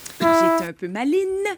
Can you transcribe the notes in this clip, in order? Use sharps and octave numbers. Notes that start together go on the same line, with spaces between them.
E4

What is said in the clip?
J'étais un peu maline.